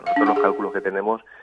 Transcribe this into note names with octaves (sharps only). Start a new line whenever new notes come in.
F5
D4
F#5
G#4